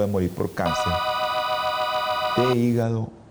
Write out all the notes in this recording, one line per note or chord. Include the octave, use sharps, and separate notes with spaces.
D#5 F#5 B5 D6 D#6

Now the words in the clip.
de morir por cáncer? de hígado